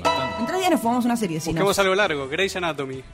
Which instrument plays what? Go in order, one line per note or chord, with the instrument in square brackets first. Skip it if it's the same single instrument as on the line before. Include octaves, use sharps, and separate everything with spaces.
[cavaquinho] E5 B5